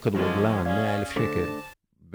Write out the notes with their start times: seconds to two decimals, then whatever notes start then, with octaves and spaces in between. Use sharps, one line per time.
0.15 F2 D3 F3 G#3 C#4
0.65 C#4 G#4 D5 F5 G#6
1.16 D3 A3 C5 A5 D6 A#6